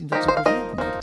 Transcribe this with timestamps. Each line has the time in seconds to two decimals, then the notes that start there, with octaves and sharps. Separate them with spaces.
0.12 F3 A#3 D#4 G4
0.28 C5
0.37 F5
0.46 F3 A#3 D#4 D#5
0.78 F3 A#3 D#4